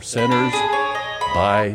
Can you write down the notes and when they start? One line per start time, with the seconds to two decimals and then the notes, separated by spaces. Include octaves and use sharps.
0.18 B5
0.31 D4
0.53 G#4
0.73 C#5
0.95 D#5
1.21 B5